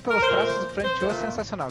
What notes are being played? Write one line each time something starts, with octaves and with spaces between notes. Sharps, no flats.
A#4
C5
A#2 A3 A#4
C5
C5
A#2 A3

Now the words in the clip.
pelos traços do Frank Cho é sensacional.